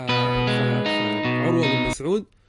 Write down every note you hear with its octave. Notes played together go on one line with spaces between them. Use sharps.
B2 B4
G#3
D#4
B2
D#4